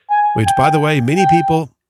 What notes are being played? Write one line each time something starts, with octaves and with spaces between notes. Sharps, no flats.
G#5
G5
G5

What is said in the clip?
which, by the way, many people